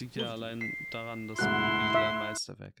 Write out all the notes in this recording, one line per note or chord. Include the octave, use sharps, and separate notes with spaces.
G7
B6 C7
D2 G#2 B2 E4 C6 F#6
E5